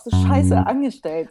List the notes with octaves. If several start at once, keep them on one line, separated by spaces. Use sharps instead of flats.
F#2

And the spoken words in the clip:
so Scheiße angestellt?